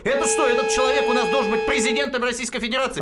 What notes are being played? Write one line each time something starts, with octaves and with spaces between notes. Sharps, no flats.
A4 G#5